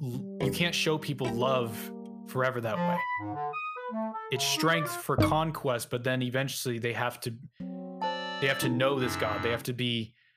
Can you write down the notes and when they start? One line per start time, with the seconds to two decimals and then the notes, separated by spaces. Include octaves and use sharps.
0.14 G3
0.41 E2 G2
1.25 G3 A#3 E4 G4 G5 A#5
2.74 F3
2.97 B5
3.19 G#2
3.34 D3
3.53 D#6
3.77 B4
3.91 A3
4.13 A4
4.33 C#3
4.57 D#4
4.73 D5
4.85 F4
5.18 G1 D#4 C#6
7.60 F#3 C4
8.02 C5 D5 A5 E6
8.62 C#3 C4 D#4 E4 A4
8.99 F#2 D4 E6